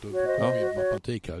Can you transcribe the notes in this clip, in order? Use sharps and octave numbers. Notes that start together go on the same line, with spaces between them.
F#4 C#5
C5 D#5
C5
F#4
F#4 C#5